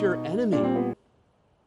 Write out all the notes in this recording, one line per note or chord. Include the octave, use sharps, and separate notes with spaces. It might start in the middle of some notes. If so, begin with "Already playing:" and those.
Already playing: B2 D#4
A#2 G3 D4
C4
B3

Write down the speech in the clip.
your enemy,